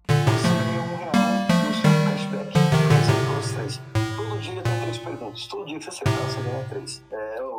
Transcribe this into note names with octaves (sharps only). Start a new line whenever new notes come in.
A#2 D3
A2 C3
F3 A3
G3 A#3
F3 A3
D#3 G3
D3 F3
C3 D#3
A#2 D3
A2 C3
A2
A#2
A2 C3